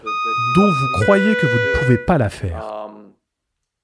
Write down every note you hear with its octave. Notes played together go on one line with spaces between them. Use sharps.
D#6
B4